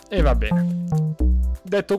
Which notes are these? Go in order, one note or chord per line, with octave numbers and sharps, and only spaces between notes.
A1
F3
D#3
B1